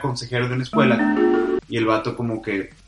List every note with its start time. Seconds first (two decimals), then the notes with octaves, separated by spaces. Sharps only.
0.73 A3
0.83 B3
0.99 B3 D4
1.17 F4 G#4
1.34 F#4 A4